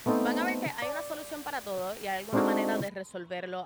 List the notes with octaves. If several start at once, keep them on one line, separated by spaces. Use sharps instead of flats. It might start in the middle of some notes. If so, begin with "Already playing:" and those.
A3 B3 C4 D#4 A4 C5
D5
G#3 C4 D4 D#4 F#4 A4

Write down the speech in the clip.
van a ver que hay una solución para todo y hay alguna manera de resolverlo